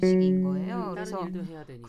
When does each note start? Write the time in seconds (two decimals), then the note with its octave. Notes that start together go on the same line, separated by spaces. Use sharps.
0.03 F#3